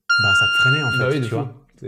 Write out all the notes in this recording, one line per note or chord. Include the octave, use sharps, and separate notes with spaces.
F6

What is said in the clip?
bah ça te freinait en fait, Bah oui, tu vois.